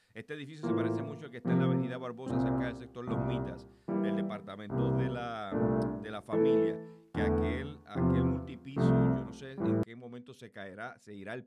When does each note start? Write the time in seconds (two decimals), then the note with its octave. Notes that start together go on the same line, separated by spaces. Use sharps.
0.63 A2 E3 A#3 F4
1.45 C3 F3 A#3
2.26 C2 A#2 G3 C4
3.07 C2 A#2 G3 A#3
3.88 E3 G3 A#3 E4
4.69 C2 C3 E3 A#3
5.52 C2 A#2 A3 D4
6.33 E3 A3 E4 A4
7.14 E2 D3 A3
7.95 E2 C3 F3 C4 F4
8.76 C2 C3 F3 A3
9.58 A2 E3 G3